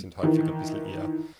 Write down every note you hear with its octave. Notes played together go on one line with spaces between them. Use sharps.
D#3 E3